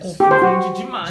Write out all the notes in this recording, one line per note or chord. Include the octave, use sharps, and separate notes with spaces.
G4
C5
F#4